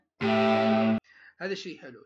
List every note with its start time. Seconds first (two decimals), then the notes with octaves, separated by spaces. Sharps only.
0.22 A2 G4 E5